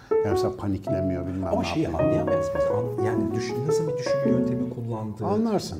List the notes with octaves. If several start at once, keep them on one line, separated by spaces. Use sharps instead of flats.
A4
F#4
C#3 F#3 C#4 E5
E5
F#2 D#3 F#3 D#5
C#5
C#5
B4
G#4
F#4
A2 F#3 B3 E4
F#4
G#4
A4
B4
C#5
E2 B2 F#3 A3